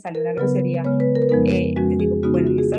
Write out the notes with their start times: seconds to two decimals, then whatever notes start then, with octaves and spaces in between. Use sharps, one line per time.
0.15 A#4
0.37 C#3 F#3 B3 B4
0.84 C#3 G#3 B3 C#5
1.00 B4
1.15 A#4
1.22 B4
1.29 F2 F3 G#3 B3 D#4 A#4
1.76 F2 F3 G#3 C#4 F#4
2.00 G#4
2.23 C#3 G#3 B3 D#4 F#4
2.34 F4
2.47 F#4
2.58 G#4